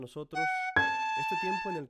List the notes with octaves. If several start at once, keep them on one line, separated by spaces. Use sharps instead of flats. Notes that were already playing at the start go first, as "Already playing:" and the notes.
F#5
A5 G#6